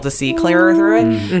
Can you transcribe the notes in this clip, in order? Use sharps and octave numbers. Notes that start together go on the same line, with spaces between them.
E4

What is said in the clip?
to see clearer through it. Mm-hmm.